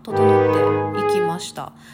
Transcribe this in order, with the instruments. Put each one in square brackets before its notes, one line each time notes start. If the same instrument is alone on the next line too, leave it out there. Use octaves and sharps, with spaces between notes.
[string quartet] G#2 D#3 B3 [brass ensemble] G4
[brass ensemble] G#4
G#4